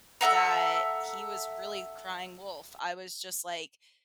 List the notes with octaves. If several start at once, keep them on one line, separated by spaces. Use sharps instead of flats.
A4 E5 F#5 A#5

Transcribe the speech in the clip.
that he was really crying wolf i was just like